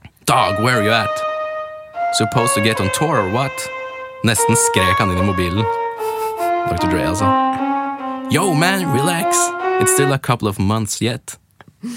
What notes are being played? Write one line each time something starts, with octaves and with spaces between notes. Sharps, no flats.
D#5
D#5
F5
C#5
C5
C5
A#4
C#5
C#5
A#4
A4
F4
D#4
C4
C#4
C4
C4
C#4
F4
F#4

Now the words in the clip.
Dog, where you at? Supposed to get on tour or what? Nesten skrek han inn i mobilen. Dr. Dre, altså. Yo, man, relax. It's still a couple of months yet.